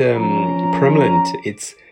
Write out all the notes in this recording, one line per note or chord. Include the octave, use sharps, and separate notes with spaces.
F3 C#4 A#5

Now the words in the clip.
um, permanent. It's